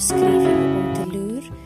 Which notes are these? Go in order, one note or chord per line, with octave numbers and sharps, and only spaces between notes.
C#3 F#4
F#4
C#3
C#3 E4